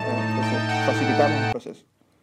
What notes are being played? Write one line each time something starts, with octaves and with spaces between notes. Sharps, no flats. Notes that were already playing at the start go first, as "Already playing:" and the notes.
Already playing: A2 A3 D#4 A5
D#4
D#4 G5
D#4 F#5
A2
A3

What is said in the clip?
¿ah? Entonces, facilitamos el proceso